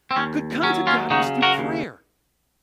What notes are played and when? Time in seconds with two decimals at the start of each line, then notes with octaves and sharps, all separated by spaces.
0.11 C4
0.16 D#2 C#4
0.63 F#3 C#4
0.87 C#4 F4
1.10 C#3 D#4 F#4
1.42 F#4 A#4
1.58 D#2